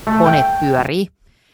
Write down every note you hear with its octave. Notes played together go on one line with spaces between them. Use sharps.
A3
G5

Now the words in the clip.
kone pyörii.